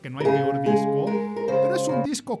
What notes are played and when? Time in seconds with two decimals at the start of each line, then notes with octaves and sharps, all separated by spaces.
0.20 A#4
0.25 C#3 G#4
0.66 G#3 G#4
1.07 G#3 A#4
1.36 A#4
1.48 C#3 C5
1.89 C#3